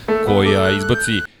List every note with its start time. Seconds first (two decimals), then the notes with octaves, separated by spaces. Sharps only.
0.08 A3 A4
0.27 B3 B4
0.45 A3 A4 D6
0.64 F#6
0.81 F#6
0.93 G6
1.05 F#6